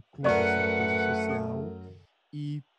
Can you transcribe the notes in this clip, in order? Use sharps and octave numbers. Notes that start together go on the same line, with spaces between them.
F#2 A3 A#4 B4 D5 F#5 C#6
A4